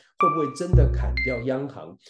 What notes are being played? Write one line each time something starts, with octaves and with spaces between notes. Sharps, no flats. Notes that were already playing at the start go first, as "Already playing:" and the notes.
D6
B1
C7